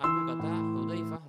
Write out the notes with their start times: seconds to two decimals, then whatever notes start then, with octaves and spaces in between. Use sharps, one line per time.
0.04 E3 C6 E6
0.39 A2